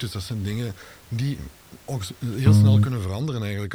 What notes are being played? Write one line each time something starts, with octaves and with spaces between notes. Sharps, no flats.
G#2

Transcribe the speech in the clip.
Dus dat zijn dingen die heel snel kunnen veranderen eigenlijk.